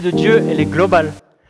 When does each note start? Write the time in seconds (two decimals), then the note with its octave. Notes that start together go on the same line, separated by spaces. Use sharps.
0.12 D#3 G3 A#3 F4
0.58 G2